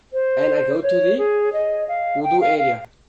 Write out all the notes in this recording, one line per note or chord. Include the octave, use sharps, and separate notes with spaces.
C5
C#5
G#4
D#5
F5
G5
F5
F5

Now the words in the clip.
and I go to the wudu area,